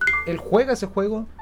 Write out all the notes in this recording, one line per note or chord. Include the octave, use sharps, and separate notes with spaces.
F#6
C7
D6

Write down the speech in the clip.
Él juega ese juego